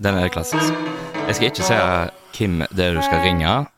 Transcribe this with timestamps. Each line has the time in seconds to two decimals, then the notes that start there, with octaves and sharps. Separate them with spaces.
0.07 B3
0.52 D#3 D#4 A#4
0.65 E3
0.86 C3
1.14 G#2 D3
1.59 C3 F#3
2.96 C#4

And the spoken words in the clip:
Den er klassisk. Jeg skal ikke si hvem det er du skal ringe